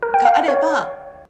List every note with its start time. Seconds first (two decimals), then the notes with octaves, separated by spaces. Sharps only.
0.03 A#4
0.14 G5
0.25 F5
0.37 F#5
0.48 C#5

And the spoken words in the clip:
があれば、